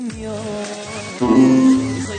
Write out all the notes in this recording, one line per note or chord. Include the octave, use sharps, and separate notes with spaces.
B2
A2
C3